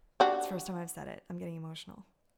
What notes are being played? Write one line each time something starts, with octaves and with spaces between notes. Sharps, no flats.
D4 F#4 G4